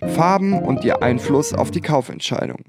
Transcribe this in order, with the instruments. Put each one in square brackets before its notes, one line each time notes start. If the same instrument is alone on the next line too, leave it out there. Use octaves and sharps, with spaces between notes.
[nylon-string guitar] D3 F3 C4 D#4 D#5
D3 F3 C4 D#4 F5
G5
D#5
C5
G2 D3 A3 A#4
A#4
G2 D3 A3